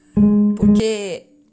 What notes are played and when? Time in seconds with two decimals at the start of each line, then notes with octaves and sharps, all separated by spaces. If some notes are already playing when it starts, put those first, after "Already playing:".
0.17 G#3
0.62 G#3